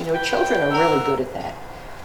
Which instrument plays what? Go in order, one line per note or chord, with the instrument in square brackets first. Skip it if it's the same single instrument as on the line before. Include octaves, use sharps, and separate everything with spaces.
[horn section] B4 G5
[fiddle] A#4 [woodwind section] F#5 E6